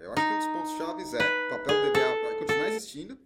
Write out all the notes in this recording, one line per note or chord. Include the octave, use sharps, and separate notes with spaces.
D#4
B4
G#4
A4
A4